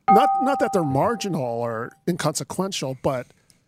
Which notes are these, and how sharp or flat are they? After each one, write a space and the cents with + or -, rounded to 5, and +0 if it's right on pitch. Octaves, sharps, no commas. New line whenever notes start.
G5 +0 D#6 +0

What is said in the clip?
not not that they're marginal or inconsequential, but